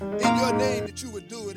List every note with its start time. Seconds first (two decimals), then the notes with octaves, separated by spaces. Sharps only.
0.01 G3
0.12 G#3
0.23 A#2 A#3 A#4 F5 C6
0.49 G#2 G#3